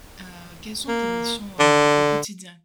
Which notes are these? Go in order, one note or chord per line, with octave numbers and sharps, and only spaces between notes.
A#3
D3